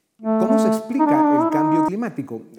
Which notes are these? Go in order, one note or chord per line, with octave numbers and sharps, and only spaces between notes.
A3
A3
D#4
D4
D#4
D4
E4
D#4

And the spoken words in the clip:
¿Cómo se explica el cambio climático?